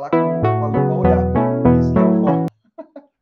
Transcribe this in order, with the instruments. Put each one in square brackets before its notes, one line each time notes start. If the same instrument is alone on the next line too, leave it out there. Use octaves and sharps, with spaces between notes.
[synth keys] E3 B3 E4
A2 A3 F#4
C#3 F#3 B3
E2 B2 F#3 B3
B2 A3 C#4 E4
E2 B2 B3 E4
A2 F#3 A3 E4
E3 C#4 F#4